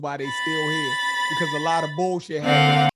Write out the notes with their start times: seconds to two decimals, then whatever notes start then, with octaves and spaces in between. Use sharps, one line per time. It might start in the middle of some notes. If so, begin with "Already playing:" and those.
0.22 B5 A6
2.43 D3 A#3 C4 F5 F#5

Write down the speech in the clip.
while they still here because a lot of bullshit happened